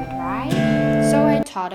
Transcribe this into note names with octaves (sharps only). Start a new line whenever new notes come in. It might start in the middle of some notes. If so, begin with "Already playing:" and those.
Already playing: C3 C4 G5
E2 D3 A3 C4